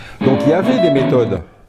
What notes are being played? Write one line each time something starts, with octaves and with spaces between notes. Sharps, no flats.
G#3 C#4 D#4 G#4 C#5
A2 D5
A#2 C#3 A3 A#3 E5
E5
D3 D#3 A3 B3 C#4 F#4
A#2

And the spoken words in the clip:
Donc il y avait des méthodes